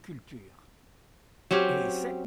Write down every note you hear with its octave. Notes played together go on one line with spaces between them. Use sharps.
F#3 C4 C#4 G4